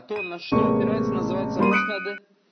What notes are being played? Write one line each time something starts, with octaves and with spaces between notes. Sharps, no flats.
D#7
A1 C3 G#3 A#3 C#6
G3 A#3 C6 D#7
D#6 F#6 C#7 D7